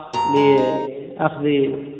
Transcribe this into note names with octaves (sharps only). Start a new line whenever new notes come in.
G2 A#5
G#3
D#4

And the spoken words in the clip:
لأخذ